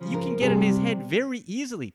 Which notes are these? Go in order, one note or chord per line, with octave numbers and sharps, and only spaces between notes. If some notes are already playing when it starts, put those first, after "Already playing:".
Already playing: C#3 F3
A#4
C3 G3 G#4
G4